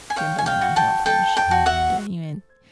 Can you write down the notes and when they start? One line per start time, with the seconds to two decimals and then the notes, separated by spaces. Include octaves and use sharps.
0.10 G#5
0.16 C#5 F5 G5
0.38 G#5
0.46 F5 G5
0.62 F#4
0.76 G5 A5
1.06 A4 G5 A5
1.37 G5 A5
1.51 F#4
1.66 E5 F#5